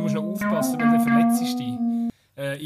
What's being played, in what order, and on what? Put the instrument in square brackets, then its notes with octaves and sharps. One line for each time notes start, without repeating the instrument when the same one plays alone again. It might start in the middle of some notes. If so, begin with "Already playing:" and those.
Already playing: [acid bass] G#3
G#3
A3
C4
B3
A#3
A#3
B3
A#3